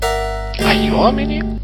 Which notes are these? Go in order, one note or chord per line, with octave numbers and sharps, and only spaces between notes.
A#4 D5 E5 F#5
D2 G#3 G4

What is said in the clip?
agli uomini